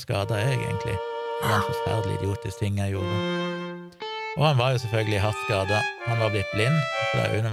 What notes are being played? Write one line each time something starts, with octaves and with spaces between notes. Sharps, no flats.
A#4 D5
F3 C5
A4
G4 A5
D#6
G#5
F4 D5
E5
C#5 G5